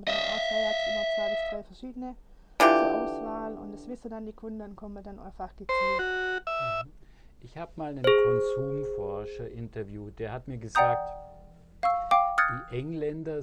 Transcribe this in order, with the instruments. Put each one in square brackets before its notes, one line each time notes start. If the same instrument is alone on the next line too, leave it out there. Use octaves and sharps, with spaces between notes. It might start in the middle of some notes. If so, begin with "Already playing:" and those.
[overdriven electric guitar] D#5 E5
[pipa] D3 E3 F4 G4
[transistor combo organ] C5
F#4
E5
[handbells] G#4 C5
[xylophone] D5 F#5 G5 A#5 D#6 G6
F5 C#6 E6
F5 G5 D6
D#6 F6 F#6 G#6 A6 C#7